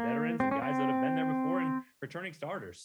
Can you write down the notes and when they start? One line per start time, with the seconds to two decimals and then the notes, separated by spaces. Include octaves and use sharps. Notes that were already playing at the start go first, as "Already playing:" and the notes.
Already playing: A#3
0.40 C4
0.51 C#4
0.62 C4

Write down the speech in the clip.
veterans and guys that have been there before and returning starters.